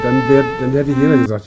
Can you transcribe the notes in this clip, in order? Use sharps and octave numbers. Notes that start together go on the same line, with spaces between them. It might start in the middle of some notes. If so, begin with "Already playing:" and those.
Already playing: A4
C4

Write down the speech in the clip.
dann wäre, dann hätte jeder gesagt,